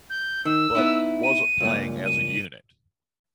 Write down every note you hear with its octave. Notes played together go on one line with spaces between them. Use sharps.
G6
D#3 E6
B3 D#4 E4
D#7
C#2 G2 A#2
D#7